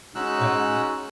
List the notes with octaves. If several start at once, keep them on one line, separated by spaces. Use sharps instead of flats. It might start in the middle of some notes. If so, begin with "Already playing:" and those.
G#3 C#4 D#4 F#4 E6 F#6